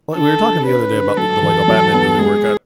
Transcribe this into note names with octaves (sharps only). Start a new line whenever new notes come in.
D3 A4
D3
C#4 B4
D3
F#3 A4
E2
F#3
B3
G#3 G#4